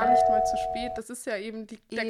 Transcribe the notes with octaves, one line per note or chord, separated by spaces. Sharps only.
A#4 E5 F#5